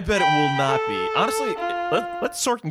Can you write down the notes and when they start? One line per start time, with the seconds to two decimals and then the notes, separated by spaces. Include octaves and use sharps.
0.15 G5 B5
0.69 A4
1.59 F4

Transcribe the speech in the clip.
bet it will not be. Honestly, let let Sorkin